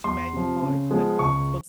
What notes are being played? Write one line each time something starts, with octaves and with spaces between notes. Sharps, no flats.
E2 C6
C3 F3
C#3
F3 G#3 B3
C#2 C#6